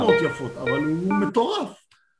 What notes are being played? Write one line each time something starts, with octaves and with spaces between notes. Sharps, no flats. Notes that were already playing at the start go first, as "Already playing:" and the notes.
A#4
A#4
D4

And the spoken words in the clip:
תנועות יפות, אבל הוא, הוא מטורף.